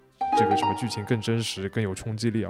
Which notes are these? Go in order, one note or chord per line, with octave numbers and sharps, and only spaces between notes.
G5
D#4 G4 A#4 G#5
G5
A#5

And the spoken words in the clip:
这个什么剧情更真实、更有冲击力啊？